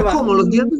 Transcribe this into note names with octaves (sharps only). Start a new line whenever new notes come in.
A#3